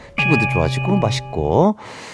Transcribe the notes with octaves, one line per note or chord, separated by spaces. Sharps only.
C3 D5 G#5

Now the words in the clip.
피부도 좋아지고 맛있고.